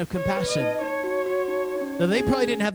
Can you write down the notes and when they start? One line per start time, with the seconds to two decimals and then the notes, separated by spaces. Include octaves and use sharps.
0.15 C#5
0.37 B4
0.48 D#5
0.60 D#4
0.81 D#4 C#5
1.04 F#4
1.26 F#4
1.39 F#4
1.48 D#4
1.76 D#4
1.81 C#4
2.14 G#4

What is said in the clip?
of compassion. Now, they probably didn't have